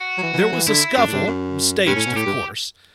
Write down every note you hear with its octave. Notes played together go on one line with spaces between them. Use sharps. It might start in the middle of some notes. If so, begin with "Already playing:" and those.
Already playing: F#4
F#3
E3
E3
F#3
E3
D3 E4
F#2 D4
A2
G2
F#2
G2 C#4
A2
B2
A2 G4
G2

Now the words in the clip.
There was a scuffle, staged of course,